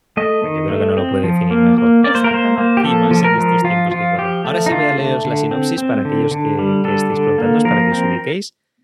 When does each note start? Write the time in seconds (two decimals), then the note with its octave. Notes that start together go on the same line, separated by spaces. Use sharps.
0.17 A3 D#5
0.44 D#3
0.70 A3
0.97 C4
1.24 F3
1.51 A#3
1.78 A#3
2.04 A#3 D5
2.15 C5
2.24 A#4
2.31 A#3 C5
2.58 A#3
2.77 G4
2.85 F3 A4
3.11 F3
3.24 A#4
3.38 F3
3.64 F3 F4
3.91 F3 F4
4.18 F3 G4
4.45 A3
4.66 D#4
4.71 D3 F4
4.98 A3
5.25 D3
5.51 C4
5.78 C4
6.05 D3
6.31 D3
6.59 G3
6.85 D3 A4
7.12 D3
7.38 A#3
7.65 F3 A#4
7.92 C4